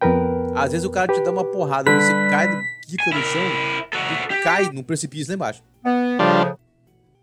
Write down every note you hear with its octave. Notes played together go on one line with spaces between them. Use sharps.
F2 B3 A#4 B4 G5
G4 B4
D3 G3 B4 B6
G#5
E4 A#4
F#4 A4
G4
B3
A2 C#3 F3 G3 D4 F4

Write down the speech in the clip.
Às vezes o cara te dá uma porrada, você cai, quica no chão e cai num precipício lá embaixo.